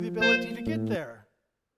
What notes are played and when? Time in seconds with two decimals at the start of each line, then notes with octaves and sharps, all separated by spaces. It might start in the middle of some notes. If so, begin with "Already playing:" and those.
Already playing: F3
0.20 A#3 C5
0.67 A2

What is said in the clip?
the ability to get there.